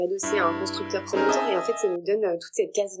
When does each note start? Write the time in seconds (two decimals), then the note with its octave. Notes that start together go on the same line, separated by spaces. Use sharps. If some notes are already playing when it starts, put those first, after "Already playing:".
0.23 G2 E4
1.13 C4 C#4 D#4 G#4 A#4
1.29 D#5 E5 G#5 A5 D#6